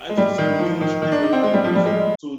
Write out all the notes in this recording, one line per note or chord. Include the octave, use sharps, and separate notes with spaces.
G#3
G3
D#3
F3
D#3
D#3
D4
D#4
C4
G#3
G3
F3
G3
G#3